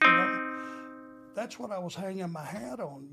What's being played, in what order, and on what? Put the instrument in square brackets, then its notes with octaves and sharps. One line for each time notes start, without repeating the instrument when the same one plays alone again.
[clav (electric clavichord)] C4 D#4